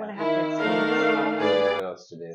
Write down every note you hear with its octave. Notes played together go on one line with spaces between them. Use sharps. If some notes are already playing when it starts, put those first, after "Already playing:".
D#3 E4
A3 D4 A#4 F5
G#4 B4 D5